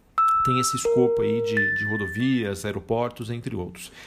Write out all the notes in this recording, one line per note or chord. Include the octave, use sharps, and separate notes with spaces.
E6
A#4
A6